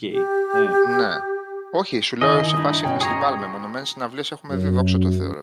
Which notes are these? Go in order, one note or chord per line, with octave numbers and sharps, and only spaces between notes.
G4
D#3 E4 D#5 G#5
G2 D#4 E4
B2 C#4 G5
G#4 C#5 G5 A#5
F#2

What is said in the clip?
Okay. Ναι. ναι. Όχι, σου λέω σε φάση φεστιβάλ με μεμονωμένες συναυλίες έχουμε δει, δόξα το Θεό, ρε